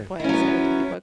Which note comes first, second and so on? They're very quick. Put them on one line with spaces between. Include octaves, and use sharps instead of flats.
E4 C#4 F#3 B3